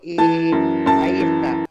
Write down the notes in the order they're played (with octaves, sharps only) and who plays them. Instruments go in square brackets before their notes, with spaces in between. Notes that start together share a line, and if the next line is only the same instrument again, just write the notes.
[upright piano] E3 A5
F#2
F#2 A5
E3